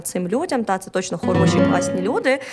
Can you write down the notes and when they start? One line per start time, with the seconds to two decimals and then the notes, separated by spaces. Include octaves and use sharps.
1.23 B3
1.34 E3
1.46 F3
1.58 C#4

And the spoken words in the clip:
цим людям. Та це точно хороші, класні люди.